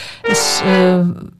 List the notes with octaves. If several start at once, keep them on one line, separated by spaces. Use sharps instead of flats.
F2 D3 G3 A#4
B4